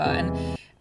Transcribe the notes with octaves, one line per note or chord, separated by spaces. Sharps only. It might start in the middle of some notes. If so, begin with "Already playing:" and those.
E2 C3 E3 G#3